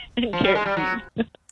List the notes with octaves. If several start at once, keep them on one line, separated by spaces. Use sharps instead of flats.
F3
G3
G#3
G3
F#3